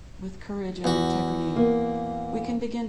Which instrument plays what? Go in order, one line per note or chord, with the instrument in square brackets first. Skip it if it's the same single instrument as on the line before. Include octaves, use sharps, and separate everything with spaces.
[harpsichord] E2 F#4
[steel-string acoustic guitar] A#3